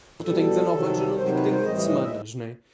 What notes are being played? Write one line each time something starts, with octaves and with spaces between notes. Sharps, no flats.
B2 G3 A4
C3 D#3 F#3
C3 D#3 F#3 C5
B4
C5
A2 E3 G3 D#5
D#5
D#5
E5